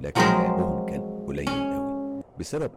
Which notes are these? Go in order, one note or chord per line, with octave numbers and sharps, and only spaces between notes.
F3 F#3 G#3 C4 A#4 C5
C#4